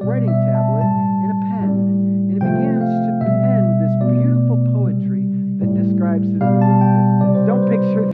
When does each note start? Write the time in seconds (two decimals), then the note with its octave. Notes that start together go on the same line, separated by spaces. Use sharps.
0.01 B2 G3 D5
0.28 E5
0.55 A5
0.81 A2 G3 A5
1.60 A2 G3
2.41 C3 F3 A3 G5
2.81 F5
3.21 B2 G3 E5
4.01 B2 A3 D5
4.81 C3 G3
5.61 A2 G3
6.41 B2 G3 F5
6.62 A5
6.81 G5
7.21 C3 G3 D5
7.35 C5
7.49 B4
7.62 C5